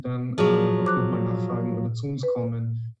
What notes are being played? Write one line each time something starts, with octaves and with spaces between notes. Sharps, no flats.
F3 F#3 G#4
C5 D6 F#6
B4